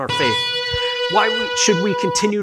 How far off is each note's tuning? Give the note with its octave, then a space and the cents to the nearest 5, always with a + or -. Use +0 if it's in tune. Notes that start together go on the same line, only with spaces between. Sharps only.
B4 -15